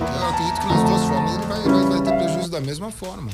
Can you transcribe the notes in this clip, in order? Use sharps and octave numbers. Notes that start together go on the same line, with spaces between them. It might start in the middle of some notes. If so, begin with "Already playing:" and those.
Already playing: E2 E3 A#3 E4
A#5
A5
A#5
A5
F2 D3 F3 A3 A#5
A5
A5
A#5
A5
C#3 E3 G3 C#4 E4
E5
F5